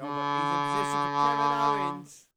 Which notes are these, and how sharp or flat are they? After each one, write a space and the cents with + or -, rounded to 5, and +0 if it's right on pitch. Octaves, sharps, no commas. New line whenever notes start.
D3 -40